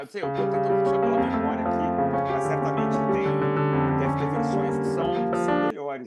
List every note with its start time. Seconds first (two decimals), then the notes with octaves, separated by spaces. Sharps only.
0.23 C#3
0.38 G3
0.54 C#3
0.70 G3
0.86 C#4
1.03 A#3
1.17 F2
1.34 A3
1.49 F2
1.65 F3
1.82 F2
1.98 C#3
2.13 C#4
2.30 G4
2.45 D3
2.62 C#4
2.77 A3
2.94 C#4
3.09 G3
3.25 D3
3.41 D3
3.56 D3
3.73 F2
3.89 D3
4.05 C#4
4.20 D3
4.36 A#3
4.53 G3
4.69 A#3
4.85 G3
5.01 F3
5.16 A#3
5.33 F3
5.48 D4